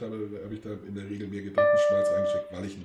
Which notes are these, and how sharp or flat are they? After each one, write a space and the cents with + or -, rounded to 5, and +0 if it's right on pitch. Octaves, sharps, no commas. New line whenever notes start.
D5 +10